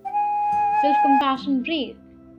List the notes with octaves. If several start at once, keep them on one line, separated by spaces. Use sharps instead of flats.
G5
G#5